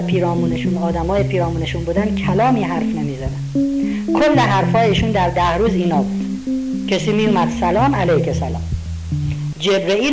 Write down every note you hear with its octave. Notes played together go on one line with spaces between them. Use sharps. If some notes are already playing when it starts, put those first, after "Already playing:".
Already playing: F3
C3
B3
F#3
C#2
C3
D2
D2
G3
D3
C4
A3
C#3
C#3
C#4
G#3
E4
C3
F3
C3
C2
C2
F#3
G3
C4
C4
G3
D#3
A#3
C#2
C3
E3
E2
E2
E2
D3